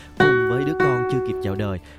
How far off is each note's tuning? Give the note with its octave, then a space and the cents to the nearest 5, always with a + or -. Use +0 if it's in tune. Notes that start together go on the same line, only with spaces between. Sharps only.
F#4 +20
F#4 +15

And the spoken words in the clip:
cùng với đứa con chưa kịp chào đời.